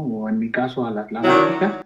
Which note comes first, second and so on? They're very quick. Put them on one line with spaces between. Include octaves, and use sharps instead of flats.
E4 F#3 D#3 D4